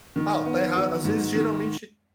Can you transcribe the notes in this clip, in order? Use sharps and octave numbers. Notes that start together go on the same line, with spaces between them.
D#3
B3
F#3
G#2
D#3